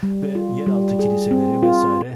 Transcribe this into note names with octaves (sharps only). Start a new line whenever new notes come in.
G3
F4
G3
G#4
C4
F4